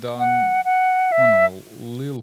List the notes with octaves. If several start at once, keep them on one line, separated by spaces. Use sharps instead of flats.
F#5
F#5
E5